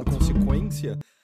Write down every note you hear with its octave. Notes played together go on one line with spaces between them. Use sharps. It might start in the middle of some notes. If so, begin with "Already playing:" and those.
D3
E3
G3
D3